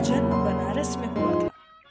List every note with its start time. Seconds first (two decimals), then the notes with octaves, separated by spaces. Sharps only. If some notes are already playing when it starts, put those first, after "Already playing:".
Already playing: E2 C#3 F#3 A#3 C#4
0.10 B5
0.31 C6
1.16 G#2 F3 G#3 C6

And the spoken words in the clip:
जन्म बनारस में हुआ था,